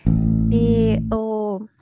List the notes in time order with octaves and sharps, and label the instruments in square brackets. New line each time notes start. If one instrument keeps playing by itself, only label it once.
[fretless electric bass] A1